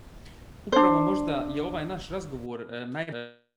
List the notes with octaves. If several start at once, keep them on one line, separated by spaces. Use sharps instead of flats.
D4 C5